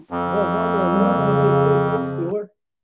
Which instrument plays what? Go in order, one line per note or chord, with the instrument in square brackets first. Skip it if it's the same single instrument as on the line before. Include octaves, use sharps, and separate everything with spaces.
[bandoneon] F2
[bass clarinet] G3
C#3
C#3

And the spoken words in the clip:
vovó Nanã, abençoe sempre o Senhor,